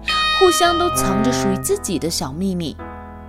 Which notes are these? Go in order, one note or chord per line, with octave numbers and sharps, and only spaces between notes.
D#5
C3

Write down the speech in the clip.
互相都藏着属于自己的小秘密，